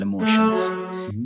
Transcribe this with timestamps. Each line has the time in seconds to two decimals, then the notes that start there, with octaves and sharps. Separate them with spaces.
0.23 A3
0.54 F#3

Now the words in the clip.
emotions. Mm-hmm.